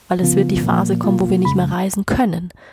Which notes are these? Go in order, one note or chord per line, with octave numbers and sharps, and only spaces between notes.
C#3 F3 B3 F4
A#2 F3 A#3
B2 A#3 F4
F2 C#3 G#3 B5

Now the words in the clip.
weil es wird die Phase kommen, wo wir nicht mehr reisen können